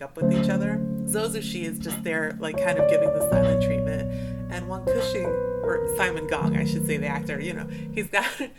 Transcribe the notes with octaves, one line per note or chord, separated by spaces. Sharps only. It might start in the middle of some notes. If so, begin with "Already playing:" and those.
D3 F#3 A3 C#4 C5
C#5
D5
D5
D5
A#1 A#2 F#3 B3 C#5
C5
B4
A#4
D#3 F#3 A3